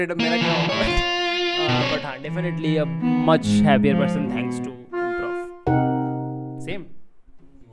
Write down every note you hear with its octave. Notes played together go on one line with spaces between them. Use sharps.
A#3
E3 F3
A2 C#5
F4
B2
C4 C#5
E3
E3
B3
G#2
F3
B2
F4
C3 D#4 G4 A#4 F#5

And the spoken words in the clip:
इट मेरा क्या होगा बट बट हाँ definitely a much happier person thanks to improv same